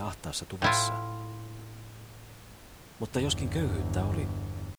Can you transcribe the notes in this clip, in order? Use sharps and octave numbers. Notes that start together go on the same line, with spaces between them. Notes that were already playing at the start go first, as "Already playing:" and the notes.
A2 E4 F4
G1 E2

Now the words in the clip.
ahtaassa tuvassa. Mutta joskin köyhyyttä oli,